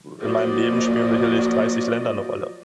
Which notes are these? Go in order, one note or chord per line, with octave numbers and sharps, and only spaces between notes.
F3 F#3 A#3 D5 D#5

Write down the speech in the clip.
in meinem Leben spielen sicherlich 30 Länder eine Rolle.